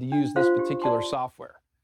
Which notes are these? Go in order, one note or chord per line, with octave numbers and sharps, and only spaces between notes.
D4
F4 C5 F5 C6
G4
D5 A5 C6